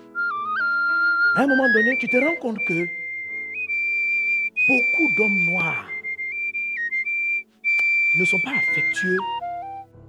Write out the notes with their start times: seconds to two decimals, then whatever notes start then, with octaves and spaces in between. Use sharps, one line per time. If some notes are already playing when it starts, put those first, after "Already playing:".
0.16 F6
0.31 D6
0.45 D#6
0.56 G6
0.60 F6
1.48 G6
1.63 G#6
1.77 A#6
1.92 D7
2.07 D7
2.22 C7
2.59 D7
2.80 C7
3.55 D#7
3.68 D7
4.57 D#7
4.79 D7
5.89 C7
6.04 C7
6.18 C7
6.32 D7
6.54 D7
6.77 A#6
6.91 C7
7.05 D7
7.65 D7
8.52 C7
8.96 G#6
9.19 A#5
9.41 F5
9.62 G5